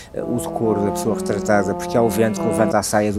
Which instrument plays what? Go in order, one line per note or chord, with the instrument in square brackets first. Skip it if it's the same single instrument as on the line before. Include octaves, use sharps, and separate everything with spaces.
[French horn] E3 [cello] G#3
[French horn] F3
F#3
F3
[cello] G3
[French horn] E3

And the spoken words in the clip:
uh, o decoro da pessoa retratada, porque há o vento que levanta a saia de